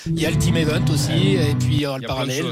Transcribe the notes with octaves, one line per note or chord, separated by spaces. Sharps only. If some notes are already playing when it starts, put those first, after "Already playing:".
E3
F#3
D2 A2 D3 A3
A2 A3
B2 B3
B2 B3
D2 B2 D3 B3
B2 B3
D3 D4
F#2 B2 D3 B3